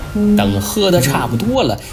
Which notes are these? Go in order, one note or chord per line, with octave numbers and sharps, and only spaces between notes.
G#3
F3
B2
C#3
B2
A#2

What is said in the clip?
等喝的差不多了，